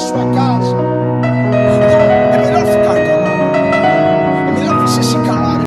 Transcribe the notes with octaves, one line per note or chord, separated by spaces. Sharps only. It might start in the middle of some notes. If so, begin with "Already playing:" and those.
Already playing: F#3 B3 D#4 F#5
B2
F#3
B3
D#4
B2
B2 E5
G#3
D#5
C#2
D#5
C#2
E5
B2 F#5
G#3
E5
C#2
D#5
C#2
D#3 D#5
F#3
D#5
C#4
E5
G#2
E5
D#3 F#5
F#3
C#4
G#2
B2 D#6
A#3
D#4
E2